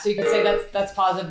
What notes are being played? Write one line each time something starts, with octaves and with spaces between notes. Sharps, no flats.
G#4 A#4 D5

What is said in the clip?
So you could say that's that's positive.